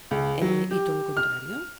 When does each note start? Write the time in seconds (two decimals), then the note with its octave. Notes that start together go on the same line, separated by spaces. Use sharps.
0.11 C#2
0.41 F#3
0.71 G4
1.17 F6